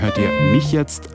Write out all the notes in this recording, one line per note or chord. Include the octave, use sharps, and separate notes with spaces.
D5
A3 C5
D3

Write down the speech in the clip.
hört ihr mich jetzt,